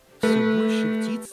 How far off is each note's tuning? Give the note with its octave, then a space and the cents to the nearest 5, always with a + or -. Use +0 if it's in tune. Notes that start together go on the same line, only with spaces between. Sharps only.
A3 +0 G4 +40 B4 -25